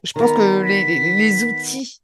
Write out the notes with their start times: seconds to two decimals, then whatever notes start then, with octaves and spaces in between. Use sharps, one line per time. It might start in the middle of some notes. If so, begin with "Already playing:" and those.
0.16 D#3 B3 A#5
0.64 B6